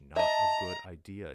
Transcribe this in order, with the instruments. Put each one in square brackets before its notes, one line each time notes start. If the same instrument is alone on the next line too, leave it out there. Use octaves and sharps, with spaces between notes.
[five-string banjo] D#5 E5 [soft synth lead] A5 [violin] A#5